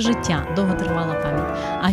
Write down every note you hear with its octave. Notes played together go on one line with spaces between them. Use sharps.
E2 B2 C5
C5
B4
A1 G#2 E3 B4
C5
D5
D2 D3 F3 E5
E5
G#5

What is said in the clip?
життя довготривала пам'ять. А